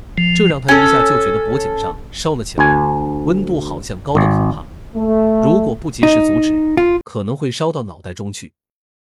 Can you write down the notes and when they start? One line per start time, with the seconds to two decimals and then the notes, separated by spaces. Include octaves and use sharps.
0.18 F3
0.68 C#4 A4
2.58 D2 G#5
4.15 G#1
4.96 A3
6.03 D#4
6.77 F4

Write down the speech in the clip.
这让他一下就觉得脖颈上烧了起来，温度好像高的可怕。如果不及时阻止，可能会烧到脑袋中去。